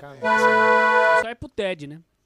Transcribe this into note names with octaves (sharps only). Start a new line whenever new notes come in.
A3 B4